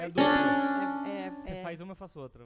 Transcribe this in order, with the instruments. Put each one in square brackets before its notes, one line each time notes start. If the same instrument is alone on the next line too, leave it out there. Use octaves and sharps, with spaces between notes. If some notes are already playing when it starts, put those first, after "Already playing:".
[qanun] C#4 D4